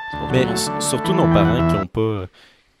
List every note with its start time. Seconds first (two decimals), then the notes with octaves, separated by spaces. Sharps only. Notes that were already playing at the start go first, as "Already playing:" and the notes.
Already playing: A5
0.13 D2
0.30 F#3
0.49 A3
0.66 D3
0.85 A3
1.04 E3 B5
1.17 A5
1.22 E2
1.31 G5
1.40 E2
1.45 F#5
1.58 E2 E5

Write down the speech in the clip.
C'est pas pour tout Mais le monde. s- surtout nos parents qui ont pas